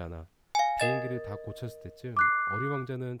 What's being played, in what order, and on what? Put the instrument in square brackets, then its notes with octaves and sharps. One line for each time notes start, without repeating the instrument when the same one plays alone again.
[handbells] F5 G#5
A#4 D#5 A6
[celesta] D6 F#6 C7